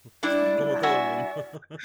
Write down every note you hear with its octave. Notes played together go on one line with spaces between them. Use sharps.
G3 D4 E4 D5
F#4 E5 G#5